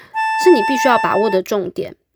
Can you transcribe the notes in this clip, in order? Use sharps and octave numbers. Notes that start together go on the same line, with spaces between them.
A5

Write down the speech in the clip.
是你必须要把握的重点，